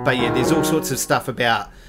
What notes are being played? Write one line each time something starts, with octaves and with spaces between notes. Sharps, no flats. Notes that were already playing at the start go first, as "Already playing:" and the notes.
Already playing: B2
C#2 D#3
E3
D#3 F#3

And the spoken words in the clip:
but yeah, there's all sorts of stuff about